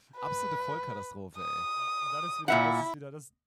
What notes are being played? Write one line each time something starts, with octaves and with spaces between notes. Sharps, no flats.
B4
D#6
A#2 E4 E5 F#5